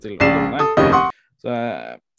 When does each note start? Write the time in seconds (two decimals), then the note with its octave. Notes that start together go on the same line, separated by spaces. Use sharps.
0.20 A#1 C#3 D5 C7 E7
0.59 A4 D#6
0.77 F1 D#2 C#3 C#4 D#4 D#5
0.92 F#5 C6 C#6 D#6